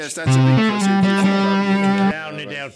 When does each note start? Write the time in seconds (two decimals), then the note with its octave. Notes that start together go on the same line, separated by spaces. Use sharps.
0.27 C3
0.57 A3
0.69 G#3
0.81 G3
1.03 G3
1.24 G3